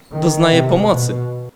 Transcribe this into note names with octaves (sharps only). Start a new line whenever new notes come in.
D#3
C3
B2